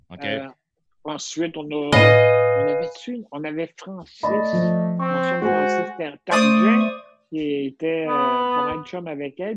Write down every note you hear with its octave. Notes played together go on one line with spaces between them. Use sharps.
A2 B4 D#5 F5 G#5
A3 D5 D#5 B5
F3
C4 C#6
G#3 F#4 C5 F#5 G#5
A3 C5 D5 C#6 D#6
B3